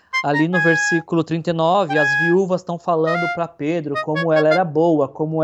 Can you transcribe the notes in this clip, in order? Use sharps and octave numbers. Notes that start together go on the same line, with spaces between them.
C6
A#5
G#5
G5
G#5
D#5
F5
D#5
C#5
C#5
F5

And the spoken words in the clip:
ali no versículo 39, as viúvas estão falando para Pedro como ela era boa, como